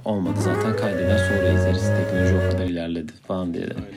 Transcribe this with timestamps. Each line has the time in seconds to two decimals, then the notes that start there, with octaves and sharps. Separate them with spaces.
0.25 G#2 D4
0.36 D4
0.41 G#4
0.45 F#4
0.55 G#4
0.64 A4
0.74 B4
0.83 D5
0.93 C#5
1.03 F#2
1.41 F#2
1.79 G#2 C#5
2.18 F#2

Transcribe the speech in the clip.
Olmadı zaten kaydeder sonra izleriz. Teknoloji o kadar ilerledi falan diye.